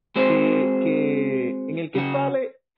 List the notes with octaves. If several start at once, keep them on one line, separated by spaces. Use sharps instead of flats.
G#3 C4 F#4 G#4 C5
C#3 F#4